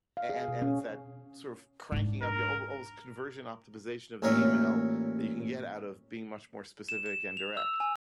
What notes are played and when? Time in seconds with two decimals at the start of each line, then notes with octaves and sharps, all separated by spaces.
0.17 F5
0.29 G#4
0.48 B2
0.62 C#4
1.92 G#2 D4
2.21 A#4
4.22 A1 A#2 A#4 C#5 E5 F5
6.89 E7
7.06 E7
7.37 F7
7.57 E6
7.80 G#5